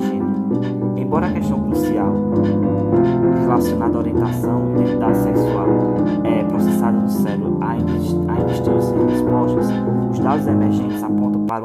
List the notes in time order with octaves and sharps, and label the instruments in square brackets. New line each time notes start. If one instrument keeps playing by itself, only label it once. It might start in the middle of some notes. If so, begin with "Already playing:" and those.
Already playing: [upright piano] G#2 G3 C4 G4
G#2 G3 C4 G4
B2 G3 D4
B2 G3 D4
F1 D#2 D3 G#3
F1 D#2 D3 G#3
G#2 D#3 B3 F4
G#2 D#3 B3 F4
G#1 G#2 F3 B3 D4
G#1 G#2 F3 B3 D4
D2 C3 F3 C4 F4
D2 C3 F3 C4 F4
F1 F2 D#3 B3 D4
F1 F2 D#3 B3 D4
B1 B2 B3
B1 B2 B3
C2 B2 B3 D4
C2 B2 B3 D4
C2 B2 B3 D#4 G#4
C2 B2 B3 D#4 G#4
F2 D#3 G#3 D4
F2 D#3 G#3 D4
G#2 F3 G#3 C4
G#2 F3 G#3 C4
F2 D3 G3
F2 D3 G3
F1 F2 D3 F3
F1 F2 D3 F3
C2 B2 B3 F4 G#4
C2 B2 B3 F4 G#4
B1 B2 B3 D#4
B1 B2 B3 D#4
B2 G#3 C4
B2 G#3 C4
G#1 G#2 D#3 G#3 C4
G#1 G#2 D#3 G#3 C4
G#2 D#3 G#3
G#2 D#3 G#3